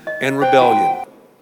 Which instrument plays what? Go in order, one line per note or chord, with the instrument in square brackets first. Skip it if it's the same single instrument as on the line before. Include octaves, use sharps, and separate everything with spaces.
[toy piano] D#5
[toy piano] C5 [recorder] G5
[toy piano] F#4 F#5 A5